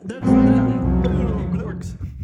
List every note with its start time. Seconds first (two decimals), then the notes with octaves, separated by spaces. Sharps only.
0.22 A#1 F#3 G#3 B3 C4
0.79 C2 F2 C#3 F3 F#3